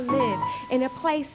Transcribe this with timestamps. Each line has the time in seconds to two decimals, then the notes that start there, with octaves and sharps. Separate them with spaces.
0.09 G#2 D#3 C#6
0.20 B5
0.31 A#5
0.42 B5